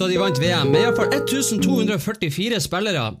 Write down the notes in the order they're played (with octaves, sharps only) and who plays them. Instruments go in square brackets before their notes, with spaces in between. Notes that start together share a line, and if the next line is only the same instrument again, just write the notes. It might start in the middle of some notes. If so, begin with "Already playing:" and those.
Already playing: [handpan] E3 G#3 B3
B4
A#2 F#3 A#3
G#4
A#4
G#4
A#2 F#3 C#4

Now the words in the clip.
Da de vant VM. Men iallfall 1244 spillere,